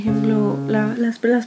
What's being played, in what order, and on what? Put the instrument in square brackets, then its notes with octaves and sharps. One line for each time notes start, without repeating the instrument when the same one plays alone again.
[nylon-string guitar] C#3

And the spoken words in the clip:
ejemplo, la, las, las